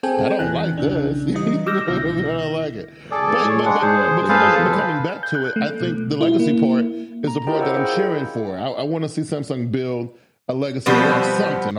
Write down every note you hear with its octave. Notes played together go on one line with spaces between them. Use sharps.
C4 G#4 A4 G5 G#5
E2 E3 F#6
B1 C#3 D4
E3 G3 D#4 D#5
D6 E6 F6 G6 A#6
C2 B2 D3 E4 A#6
G#4 A4 D5
C#5
G#3 D4 F#5
G#4 C5
G#4 A4 B4 C5 F5
G6
F#6
A3
B2
E4
A#3
A#5
E4 F4 G4 A#4 D#5 G5
C5 C#5 F#5 B5 E6 G6
G#4 F5 G5
B2 F3 G3 B3 C4 B4